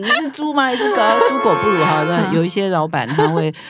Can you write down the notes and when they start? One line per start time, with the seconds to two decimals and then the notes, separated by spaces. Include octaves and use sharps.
0.92 E4 A#4 C#5 C#6
1.37 C4 F4 A4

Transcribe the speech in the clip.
你是猪吗？你是狗？猪狗不如哈。那有一些老板他会